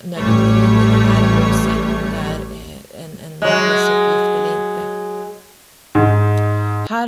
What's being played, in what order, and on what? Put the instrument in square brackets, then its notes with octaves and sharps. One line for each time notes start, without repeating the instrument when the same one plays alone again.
[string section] A1 G3 A3 C#5
[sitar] F#3 G#3
[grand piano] G#2